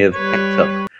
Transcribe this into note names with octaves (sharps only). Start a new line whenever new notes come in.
G3 B4 C#5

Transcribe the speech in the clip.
have picked up